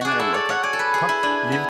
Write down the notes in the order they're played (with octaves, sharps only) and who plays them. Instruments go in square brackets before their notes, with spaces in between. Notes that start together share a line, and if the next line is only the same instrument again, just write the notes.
[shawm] D4 [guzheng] F#4 G#4
[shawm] E4 [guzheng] A4
[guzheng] C#5 [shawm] D5
[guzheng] C#5 [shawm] F#5
[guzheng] D5 [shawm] G#5
[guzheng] A4
B4
G#4
E4
D4
B3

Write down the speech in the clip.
en runde til. Takk. Liv